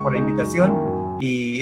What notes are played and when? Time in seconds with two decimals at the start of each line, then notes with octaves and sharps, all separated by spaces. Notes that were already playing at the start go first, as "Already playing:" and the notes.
Already playing: C#2 C#6
0.15 C#3 G#3 D#4
0.39 F#2
0.62 D#3 A#3 C#4 E4
0.85 F#2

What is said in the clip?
por la invitación y